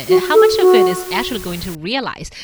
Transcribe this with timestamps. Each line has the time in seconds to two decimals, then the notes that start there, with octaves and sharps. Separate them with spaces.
0.09 F#4
0.34 A4
0.59 F#4